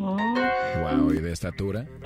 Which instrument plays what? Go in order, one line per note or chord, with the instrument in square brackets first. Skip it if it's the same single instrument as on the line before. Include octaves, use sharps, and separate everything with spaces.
[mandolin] A#5
F#4 C5
[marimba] C4 D4 F#4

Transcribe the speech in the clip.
Wow, ¿y de estatura?